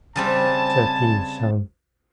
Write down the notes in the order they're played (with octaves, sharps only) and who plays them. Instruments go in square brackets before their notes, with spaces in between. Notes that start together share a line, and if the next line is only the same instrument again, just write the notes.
[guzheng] C#3 G3 C4 [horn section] G#5 A5